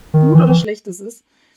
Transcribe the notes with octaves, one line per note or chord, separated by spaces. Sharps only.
D#3
E3
E3